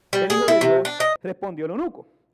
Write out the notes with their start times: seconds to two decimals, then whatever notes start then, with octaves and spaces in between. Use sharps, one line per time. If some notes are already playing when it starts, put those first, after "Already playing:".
0.13 G3
0.30 G#4
0.48 E4
0.61 C3
0.85 D4
1.00 D#5